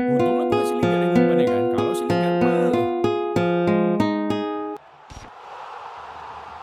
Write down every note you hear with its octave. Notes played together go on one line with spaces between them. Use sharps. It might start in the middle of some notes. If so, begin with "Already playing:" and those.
Already playing: B3
F4
G#4
F3
B3
F4
G#4
F3
B3
F4
G#4
F3
G#3
D#4
G#4